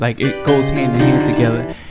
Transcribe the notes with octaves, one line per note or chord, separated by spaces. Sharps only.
G4 B4 D5
C#3 D#5 C6
F4
D3 F3 G3 D#4
G3
E3 A5